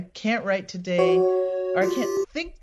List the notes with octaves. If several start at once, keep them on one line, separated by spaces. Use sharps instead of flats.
F#4 C#5
F4 G4